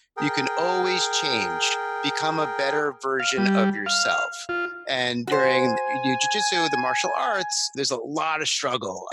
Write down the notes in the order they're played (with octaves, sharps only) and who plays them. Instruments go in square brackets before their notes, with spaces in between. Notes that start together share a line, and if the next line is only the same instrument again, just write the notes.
[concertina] G#4 A#4 G5
[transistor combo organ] F5
G3
F5
F4
[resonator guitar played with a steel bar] F#4 C5 [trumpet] G#5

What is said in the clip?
you can always change, become a better version of yourself. And during you jujitsu, the martial arts, there's a lot of struggle.